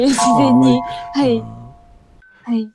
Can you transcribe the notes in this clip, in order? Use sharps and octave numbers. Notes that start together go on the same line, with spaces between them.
F5 A5 B5 C#6